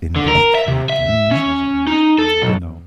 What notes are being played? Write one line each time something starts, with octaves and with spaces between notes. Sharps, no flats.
D3
A#4
E5
C3
E5
C#4
D#4
A4
B1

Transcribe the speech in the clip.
indiskret, gell? Mhm. Das war so indiskret. Ja. Genau.